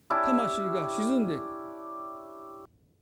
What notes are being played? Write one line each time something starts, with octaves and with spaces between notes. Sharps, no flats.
C#4 D4 E4 G4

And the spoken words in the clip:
魂が沈んでいく。